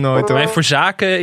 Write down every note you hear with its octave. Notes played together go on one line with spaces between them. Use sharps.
A2
G#3
A3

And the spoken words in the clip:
nooit, hoor. Wij verzaken